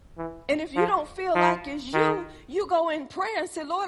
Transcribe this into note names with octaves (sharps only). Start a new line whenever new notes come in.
E3
F3
F3
D#3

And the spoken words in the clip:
And if you don't feel like it's you, you go in prayer and say, Lord,